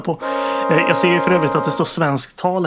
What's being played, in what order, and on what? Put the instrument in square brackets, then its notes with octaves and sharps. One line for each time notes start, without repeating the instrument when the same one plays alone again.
[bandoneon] C#4 A#4 C5 D#5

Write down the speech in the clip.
på. Eh, Jag ser ju för övrigt att det står svenskt tal